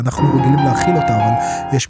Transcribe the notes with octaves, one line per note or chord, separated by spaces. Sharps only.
F1 D#2 C#3 F3 A#5
G#5
G5
F5
F5
G#5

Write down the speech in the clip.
אנחנו רגילים להכיל אותה אבל יש